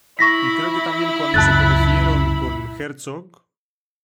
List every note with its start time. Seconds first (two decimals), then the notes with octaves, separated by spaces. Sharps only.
0.19 E4 B5 C#6 A#6 B6
1.34 C#2 F#2 A5 F#6 A6